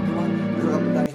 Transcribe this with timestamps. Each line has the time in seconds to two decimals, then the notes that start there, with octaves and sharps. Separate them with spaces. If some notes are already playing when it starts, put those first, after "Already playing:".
Already playing: A2 E3 G3 A#3 C#5 D5
0.45 F3 G#3 B3 D4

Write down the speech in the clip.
têm uma, uma jogabilidade